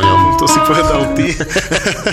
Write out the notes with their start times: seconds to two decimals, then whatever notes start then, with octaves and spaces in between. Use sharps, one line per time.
0.03 E4
0.48 D#4
0.95 C#4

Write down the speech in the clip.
ňom. To si povedal ty.